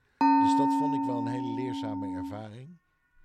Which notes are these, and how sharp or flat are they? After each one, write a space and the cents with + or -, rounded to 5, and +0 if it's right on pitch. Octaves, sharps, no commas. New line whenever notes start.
C#4 +0 A#5 -45